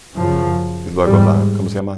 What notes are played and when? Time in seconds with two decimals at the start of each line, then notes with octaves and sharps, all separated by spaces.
0.16 F#2 C#3 F3
1.06 G#2 G3